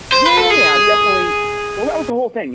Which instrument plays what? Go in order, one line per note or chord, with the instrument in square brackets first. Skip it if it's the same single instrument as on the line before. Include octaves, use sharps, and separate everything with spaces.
[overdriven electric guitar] C5
B4
A4
G#4